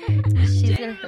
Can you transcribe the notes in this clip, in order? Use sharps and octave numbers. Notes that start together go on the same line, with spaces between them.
G#2
G#2
F2
G2